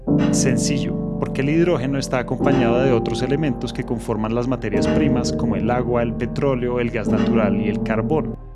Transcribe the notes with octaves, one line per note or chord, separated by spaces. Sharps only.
G1 F2 D3 A3 D4
A#1 A#2 G3 C4 F4
F1 D#2 D#3 A3 D#4
C2 A#2 A3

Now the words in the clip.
Sencillo, porque el hidrógeno está acompañado de otros elementos que conforman las materias primas como el agua, el petróleo, el gas natural y el carbón.